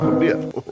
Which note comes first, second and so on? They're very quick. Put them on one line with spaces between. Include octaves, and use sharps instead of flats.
D#3 C4 B3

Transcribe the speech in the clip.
gebeur.